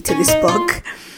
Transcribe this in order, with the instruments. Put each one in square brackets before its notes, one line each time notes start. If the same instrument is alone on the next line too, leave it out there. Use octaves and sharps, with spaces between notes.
[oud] C#4
D#4
F4